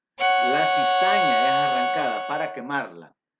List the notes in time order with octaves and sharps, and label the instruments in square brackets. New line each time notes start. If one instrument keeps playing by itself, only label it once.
[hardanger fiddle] C#5 F#5